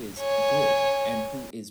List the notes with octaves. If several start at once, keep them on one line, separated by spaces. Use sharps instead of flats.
C#5 G#5